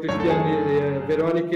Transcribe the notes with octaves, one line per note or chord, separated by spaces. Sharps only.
F#2 D3 A3 C#5
A4
G#4